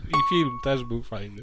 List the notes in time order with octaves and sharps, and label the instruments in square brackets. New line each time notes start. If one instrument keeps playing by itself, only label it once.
[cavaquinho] C#6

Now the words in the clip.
I film też był fajny.